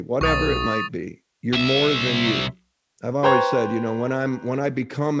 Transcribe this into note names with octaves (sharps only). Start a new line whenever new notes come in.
B1 C#6 D#6 A6
C2 E5
B4 C5 G5 A#5 C#6 G#6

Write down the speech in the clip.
whatever it might be you're more than you. I've always said you know when I'm when I become